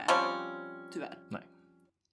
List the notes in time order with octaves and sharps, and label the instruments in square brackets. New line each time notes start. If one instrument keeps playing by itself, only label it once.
[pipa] F3 G3 C4 C#4